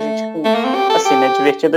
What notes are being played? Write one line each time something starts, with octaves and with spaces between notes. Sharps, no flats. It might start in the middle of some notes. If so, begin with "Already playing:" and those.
Already playing: A3
A3
A#3
C4
G4
A4
G4